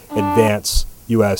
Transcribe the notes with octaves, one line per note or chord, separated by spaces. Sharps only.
D4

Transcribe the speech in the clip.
advance U.S.